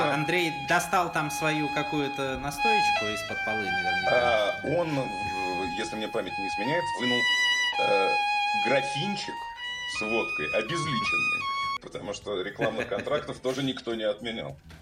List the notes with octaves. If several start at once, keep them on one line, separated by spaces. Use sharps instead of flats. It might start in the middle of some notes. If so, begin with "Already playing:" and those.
Already playing: G#5
G#5
G#5
E5
G5
G#5
G#5
A#5
B5
G#5
A#5
B5
D#6
C#6
D#6
C#6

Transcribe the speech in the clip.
А что, Андрей достал там свою какую-то настоечку из-под полы, наверняка? А, он, если мне память не изменяет, вынул э, графинчик с водкой, обезличенный. Потому что рекламных контрактов тоже никто не отменял.